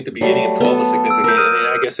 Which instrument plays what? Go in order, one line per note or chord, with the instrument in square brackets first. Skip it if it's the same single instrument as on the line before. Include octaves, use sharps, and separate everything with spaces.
[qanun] F#3 G3 A3
B3 A4
[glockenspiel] E6 D7
[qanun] A#4 [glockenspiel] E6 G6
[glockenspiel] D#6 F6 D#7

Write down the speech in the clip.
at the beginning if twelve was significant, and I guess